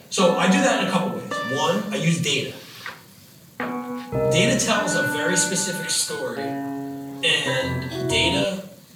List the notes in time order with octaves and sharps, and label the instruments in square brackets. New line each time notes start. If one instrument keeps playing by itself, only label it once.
[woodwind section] D#3 C#4 A4 [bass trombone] B3
[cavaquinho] D5
[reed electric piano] B3 C#6 [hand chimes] G#5
[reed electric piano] C2 C3 [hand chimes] A#4 D#5
[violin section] D4 [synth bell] F#6
[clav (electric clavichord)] C#3
[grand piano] C3 B4 B5 G6 G#6 B6
F2
C3
E4 F#4
E1 E4 A#5
C#3